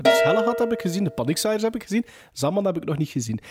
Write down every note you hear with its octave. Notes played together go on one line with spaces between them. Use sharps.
A#4 E5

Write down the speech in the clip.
Dus Hellegat heb ik gezien, de Panicsires heb ik gezien. Zaman heb ik nog niet gezien.